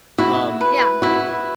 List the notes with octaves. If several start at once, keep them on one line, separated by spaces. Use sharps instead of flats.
E4 F#4
B4
E4 F#4